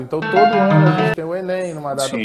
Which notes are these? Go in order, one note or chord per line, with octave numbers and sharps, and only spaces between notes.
A3
F5
G3
D#3
F#3
A3